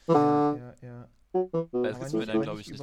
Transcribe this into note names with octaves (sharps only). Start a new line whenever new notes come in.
E3
D3
F#3
E3
B2
A2
A2